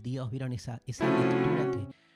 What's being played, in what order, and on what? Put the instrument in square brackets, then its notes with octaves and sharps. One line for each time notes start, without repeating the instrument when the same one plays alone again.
[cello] C3 C#4 [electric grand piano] F3 A3 E4 [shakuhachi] F#4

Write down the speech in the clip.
dios. ¿Vieron esa, esa lectura que